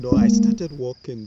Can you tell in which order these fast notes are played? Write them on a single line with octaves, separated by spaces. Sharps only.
C#4 G#3 A#3